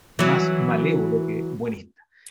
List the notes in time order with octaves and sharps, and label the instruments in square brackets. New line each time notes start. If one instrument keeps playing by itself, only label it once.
[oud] E3 F#3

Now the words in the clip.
más malévolo que buenista.